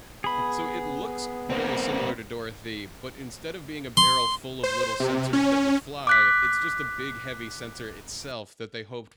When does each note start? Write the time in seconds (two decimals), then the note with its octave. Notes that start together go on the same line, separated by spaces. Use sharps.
0.24 B3 G#4 B5
1.50 A#3 C4
3.97 C6
4.63 C5
5.00 C3
5.33 C#4
6.07 D6 F#6 B6